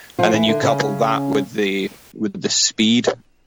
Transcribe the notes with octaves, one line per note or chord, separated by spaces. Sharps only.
F3 F4
E3 E4
D3 D4
C#3 C#4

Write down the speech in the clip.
and then you couple that with the with the speed